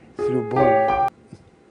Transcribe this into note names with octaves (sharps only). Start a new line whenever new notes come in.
G#4
G4 C#5
G5 D6